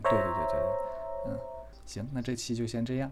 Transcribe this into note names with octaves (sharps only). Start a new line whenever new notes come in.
C5 C#5 E5 A#5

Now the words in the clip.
对对对对对，嗯，行，那这期就先这样。